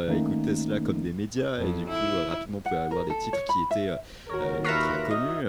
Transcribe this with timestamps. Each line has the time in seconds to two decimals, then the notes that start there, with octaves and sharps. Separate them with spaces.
0.08 D#3 A3 A#3 C#4 D#4
1.57 F2
1.88 E4
2.66 F#5
2.91 A#4
3.10 A4
3.33 C#5
3.49 B5
3.71 E5
4.29 D#2 F#4 A#4 C#5
4.64 F4 A#4 B4 E5 C#6 F6 A#6
5.11 D#4 F#4 D#5 E5